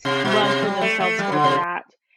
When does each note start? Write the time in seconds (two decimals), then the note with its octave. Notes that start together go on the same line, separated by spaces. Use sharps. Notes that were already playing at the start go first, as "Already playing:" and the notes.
0.05 C3
0.25 B2
0.43 C3
0.62 G3
0.81 A3
1.00 A3
1.19 G3
1.32 D3
1.44 C3